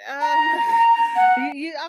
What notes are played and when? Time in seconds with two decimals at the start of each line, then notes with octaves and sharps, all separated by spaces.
0.21 A#5
0.69 A#5
1.16 F#5